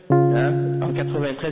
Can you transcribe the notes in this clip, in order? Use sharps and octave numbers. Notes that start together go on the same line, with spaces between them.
C#3 F4